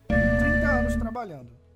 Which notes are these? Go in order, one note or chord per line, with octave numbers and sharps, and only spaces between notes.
D1 B2 A3 A#3 D5